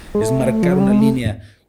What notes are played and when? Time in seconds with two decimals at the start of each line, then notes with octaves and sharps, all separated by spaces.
0.15 G#3
0.21 A3
0.63 F3
0.71 F#3
0.80 G3
0.90 G#3
1.00 A3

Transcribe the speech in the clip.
es marcar una línea.